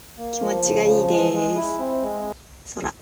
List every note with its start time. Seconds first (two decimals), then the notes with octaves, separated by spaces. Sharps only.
0.18 A#3
0.40 F3
0.64 C#3
0.86 F3
1.09 G#3
1.33 G#3
1.56 E4
1.79 C4
2.02 G#3